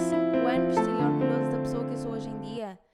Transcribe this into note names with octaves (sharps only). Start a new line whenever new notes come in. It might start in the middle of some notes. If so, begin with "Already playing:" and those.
Already playing: F3 C4 E4
E4
C4
F3
A3 A4 A5
D3
C4